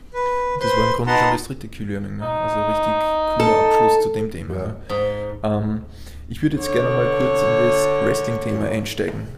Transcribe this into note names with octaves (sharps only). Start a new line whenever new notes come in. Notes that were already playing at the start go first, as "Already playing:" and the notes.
B4
B4 C5 C6
D#4 B4 F#5 A5 A#5 C6
D#4
A4
G#2
D3 C#5